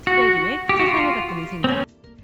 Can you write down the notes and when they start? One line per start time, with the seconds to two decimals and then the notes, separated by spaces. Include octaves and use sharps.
0.07 F#4
0.69 G4
0.80 F#4
0.88 F4
1.64 C4
1.69 C#4